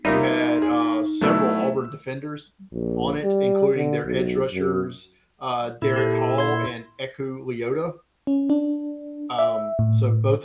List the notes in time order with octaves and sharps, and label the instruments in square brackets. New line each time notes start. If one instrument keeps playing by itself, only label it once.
[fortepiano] G3 A#3 [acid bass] D#4 [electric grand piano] F4 A#4 E5
[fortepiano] G#4
[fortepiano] B2 D#3 F#3 [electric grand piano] A3 E4 E6
[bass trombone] A#1
G3
D3
B1
F#2
[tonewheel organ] A#2 E4
[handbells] G4 A4
C6 G#6
[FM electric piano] C#4
D4
E5
A2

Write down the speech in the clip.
you had uh, several Auburn defenders on it, including their edge rushers, uh, Derick Hall and Eku Leota. Um, so both